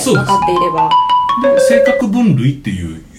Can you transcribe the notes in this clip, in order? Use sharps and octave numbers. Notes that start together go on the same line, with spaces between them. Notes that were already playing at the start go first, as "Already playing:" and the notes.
F6
B5
G#5
C6
A5
B5
B5
C#6
C#5
C5
C#5
B6